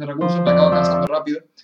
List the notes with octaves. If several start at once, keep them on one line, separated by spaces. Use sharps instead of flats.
F3 C5
F2 D5
F3 E5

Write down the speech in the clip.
de recursos, me acabo cansando rápido.